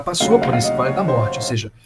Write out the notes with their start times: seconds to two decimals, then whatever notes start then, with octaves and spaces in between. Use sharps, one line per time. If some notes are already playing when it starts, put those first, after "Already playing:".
0.20 D#2 C#3 F#3 A3 F5
0.31 F#5
0.42 F5
0.53 F5
0.63 D#5
0.86 C#5
1.08 C5